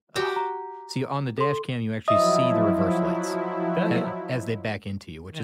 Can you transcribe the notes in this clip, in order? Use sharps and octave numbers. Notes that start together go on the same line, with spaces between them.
F#4 G4 G5
A#5
A4 C6
F3 F#3 E4 D#5 E5 D#6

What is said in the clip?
Oh, see on the dash cam, you actually see the reverse lights That, a- yeah. as they back into you, which Yeah.